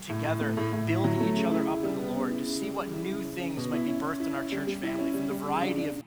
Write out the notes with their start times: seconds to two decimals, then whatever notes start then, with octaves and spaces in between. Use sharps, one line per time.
0.09 A2
0.25 A2
0.40 A3
0.57 A2
0.73 A2
0.88 E4
1.04 F#3
1.20 A3
1.35 C#3
1.51 E4
1.67 C#3
1.83 G3
1.99 B3
2.14 C#3
2.30 E4
2.46 C#3
2.62 G3
2.77 C#3
2.93 E4
3.09 C#3
3.25 C#4
3.41 C#4
3.57 B2
3.73 E4
3.88 C#4
4.04 C#4
4.20 E4
4.35 C#4
4.52 G3
4.67 G3
4.83 E4
4.99 C#4
5.14 G3
5.30 G3
5.46 C#3
5.62 D4
5.78 D4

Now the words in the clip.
together, building each other up in the Lord, to see what new things might be birthed in our church family from the variety of